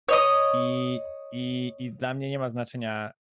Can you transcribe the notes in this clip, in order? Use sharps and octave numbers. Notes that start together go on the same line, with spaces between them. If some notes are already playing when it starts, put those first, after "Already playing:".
C#5 D#5 D#6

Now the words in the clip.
i, i, i dla mnie nie ma znaczenia